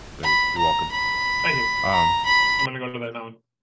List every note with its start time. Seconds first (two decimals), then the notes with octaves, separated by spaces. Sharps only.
0.23 B5
0.58 A#5
0.91 B5
1.92 A#5
2.25 B5